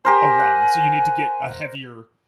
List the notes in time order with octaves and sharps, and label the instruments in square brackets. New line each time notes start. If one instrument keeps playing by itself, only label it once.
[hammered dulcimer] G4 A#4 C5 [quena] G#5
[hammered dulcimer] F#5